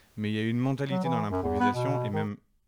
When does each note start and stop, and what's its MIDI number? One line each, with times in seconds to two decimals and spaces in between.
0.90 1.03 54
1.05 1.22 52
1.31 1.41 42
1.43 1.58 40
1.60 1.69 59
1.74 2.07 47
2.13 2.21 51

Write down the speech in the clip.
mais il y a une mentalité dans l'improvisation et même